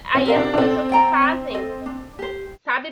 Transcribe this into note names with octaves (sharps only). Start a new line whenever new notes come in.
C4
G4 A#4 F5
D4
D4
C4 A4
D5 G5 A#5
D4
A4 C5 D#5
D4
G4 C5